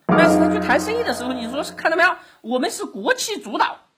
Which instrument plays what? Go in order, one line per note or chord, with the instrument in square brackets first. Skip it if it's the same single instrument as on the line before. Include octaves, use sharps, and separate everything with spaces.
[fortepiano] B1 F2 D#4 G#4 D6 F6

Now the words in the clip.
但是他去谈生意的时候，你说是看到没有？我们是国企主导，